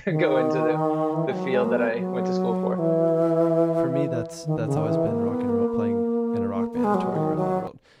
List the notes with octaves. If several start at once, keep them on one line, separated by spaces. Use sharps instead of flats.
D#3
E3
G#3
F#3
G#3
A#3
B3
F#3
E3
D#3
C#3
D#3
E3
A#3
B3
A#3
A#3
A#3
B3
G#3
F#3
D#3
F#3